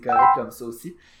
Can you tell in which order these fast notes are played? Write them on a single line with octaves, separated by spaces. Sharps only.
F#5 E6 G5 C6 B5